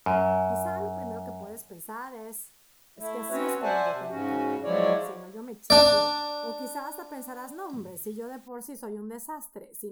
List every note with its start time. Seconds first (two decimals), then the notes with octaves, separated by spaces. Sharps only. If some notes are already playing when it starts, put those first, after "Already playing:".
0.06 F#2
2.99 A3 E4
3.30 C4 C#4 F#4 B4 C#5
3.62 C5 D5 E5 F#5 G#5 A5
3.90 C3
4.09 G#2 C#3 C#4 F#4
4.63 F3 F#3 G#3 E4 C#5 D5
5.70 D4 D5